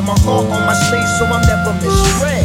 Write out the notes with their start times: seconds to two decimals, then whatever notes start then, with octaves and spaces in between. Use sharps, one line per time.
0.20 A2
0.50 F5
1.86 G4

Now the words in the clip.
my heart on my sleeve so I'm never misread.